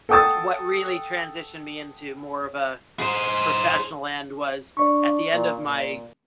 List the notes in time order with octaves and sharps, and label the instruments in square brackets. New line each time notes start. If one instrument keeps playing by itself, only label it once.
[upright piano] A4 F#5 G5 D#6 E6 A6
[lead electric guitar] G#4 C5
[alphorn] D4 [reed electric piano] D5 C#6
[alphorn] A#2
A#2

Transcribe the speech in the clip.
what really transitioned me into more of a professional end was at the end of my